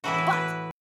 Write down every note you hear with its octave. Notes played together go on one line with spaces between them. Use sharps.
A2 E3 B3 E4 F#4
B4
B4